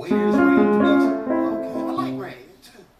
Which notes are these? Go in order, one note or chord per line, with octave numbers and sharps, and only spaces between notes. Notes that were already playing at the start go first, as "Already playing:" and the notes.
G#3
C#4 F4
G#3
C#4 F4
A3
C4 E4
A3
C4 E4
C3